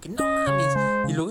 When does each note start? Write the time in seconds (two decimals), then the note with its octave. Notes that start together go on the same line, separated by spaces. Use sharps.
0.19 C#4 D#5
0.47 C#3 C#5
0.75 G#3 C5
1.04 C#3